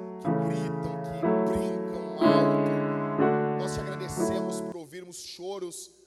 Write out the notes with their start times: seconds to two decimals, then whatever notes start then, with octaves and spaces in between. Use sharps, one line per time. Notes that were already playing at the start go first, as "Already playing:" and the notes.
Already playing: F#3 A3
0.25 C#3 E3 A3 C#4
1.23 F#3 A3 E4
2.21 D3 G#3 C#4 E4
3.18 D3 A3 D4 F#4
4.17 F#3 A3 E4